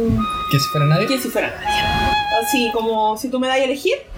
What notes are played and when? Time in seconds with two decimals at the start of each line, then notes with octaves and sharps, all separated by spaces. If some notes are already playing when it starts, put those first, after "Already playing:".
0.18 D#6
1.65 G#5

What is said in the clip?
Que si fuera nadie. que si fuera nadie. Así como si tú me das a elegir,